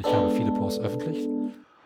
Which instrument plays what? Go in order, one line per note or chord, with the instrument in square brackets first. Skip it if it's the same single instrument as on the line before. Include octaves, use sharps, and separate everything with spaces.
[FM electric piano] G#3 B3 D4 A4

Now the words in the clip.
Ich habe viele Posts öffentlich.